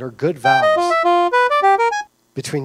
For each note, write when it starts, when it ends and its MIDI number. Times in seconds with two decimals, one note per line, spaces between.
0.45 0.60 79
0.62 0.75 75
0.77 0.90 65
0.90 1.03 76
1.04 1.27 65
1.32 1.47 71
1.50 1.60 74
1.63 1.75 67
1.78 1.88 70
1.92 2.00 80